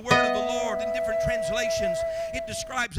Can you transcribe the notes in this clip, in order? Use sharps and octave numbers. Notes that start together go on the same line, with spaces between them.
B3 D#5 E5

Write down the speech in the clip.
word of the Lord in different translations. It describes